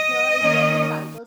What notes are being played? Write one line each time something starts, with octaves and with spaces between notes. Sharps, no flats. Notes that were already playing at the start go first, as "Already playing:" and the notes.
Already playing: D#5
D#3 A#3 C#4